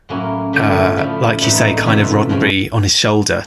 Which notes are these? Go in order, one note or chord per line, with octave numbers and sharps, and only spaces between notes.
A2 F#3 A#3 C#4 E4
D3 F3 A3 D4
F3 A3 C#4 E4
A2 E3 G3 C4 D#4
C3 E3 A3 C#4 F4
A2 F3 G#3 C#4